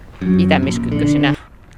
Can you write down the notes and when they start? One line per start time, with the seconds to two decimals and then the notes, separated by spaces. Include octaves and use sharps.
0.21 F#2
0.63 A#1
0.92 D3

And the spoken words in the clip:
itämiskykyisinä?